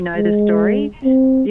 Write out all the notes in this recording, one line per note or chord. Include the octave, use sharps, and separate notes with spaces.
G#3
C4